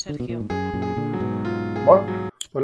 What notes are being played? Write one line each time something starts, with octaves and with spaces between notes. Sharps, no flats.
D3
B2
A#2
G#2
F#2 G#4
F#2 A#2
G#4
A#2 D3
F#3
G#2 B2
F4
G#4
F#3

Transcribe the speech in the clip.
Sergio? Bueno, pues